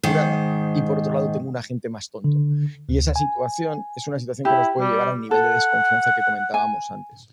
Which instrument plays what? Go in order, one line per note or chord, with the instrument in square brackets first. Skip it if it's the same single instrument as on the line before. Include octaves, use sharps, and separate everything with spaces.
[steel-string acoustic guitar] G#2 D#3 C5
[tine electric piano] D3
D2
G#5
[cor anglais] E4 [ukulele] G4
[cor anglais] G3
[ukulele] A4 [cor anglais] F#5
[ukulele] G#5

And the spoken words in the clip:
curada y por otro lado tengo un agente más tonto. Y esa situación es una situación que nos puede llevar al nivel de desconfianza que comentábamos antes.